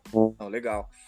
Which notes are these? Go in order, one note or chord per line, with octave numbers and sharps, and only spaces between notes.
A2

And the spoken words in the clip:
Não, legal.